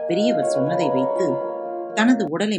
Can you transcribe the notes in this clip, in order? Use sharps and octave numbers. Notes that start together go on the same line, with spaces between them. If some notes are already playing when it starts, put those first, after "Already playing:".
Already playing: A#3 D#5 G#5
F#5
F4
F5
A#3 C#5
B4
F4 C#5
B5
A#5
A#3 B5
C#6
F4 B5
A#5
A#3
F4
A#3